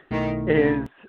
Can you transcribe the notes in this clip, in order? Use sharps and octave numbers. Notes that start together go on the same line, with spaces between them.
B1 B2 D#3 A3 E4
C#3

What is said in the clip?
is